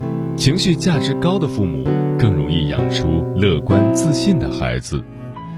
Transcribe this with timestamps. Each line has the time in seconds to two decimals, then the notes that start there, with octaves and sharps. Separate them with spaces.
0.01 C3 E3 A3
0.93 C3 G3 C4
1.86 D3 F#3 B3 F#4
2.77 B2 G3 C4 F#4
3.69 B2 F#3 C4 E4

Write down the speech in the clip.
情绪价值高的父母更容易养出乐观自信的孩子。